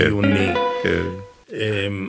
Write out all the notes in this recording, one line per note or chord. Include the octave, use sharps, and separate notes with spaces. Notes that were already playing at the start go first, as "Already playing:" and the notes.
C#4
G#3
B3
F4
B4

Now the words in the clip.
העיוני.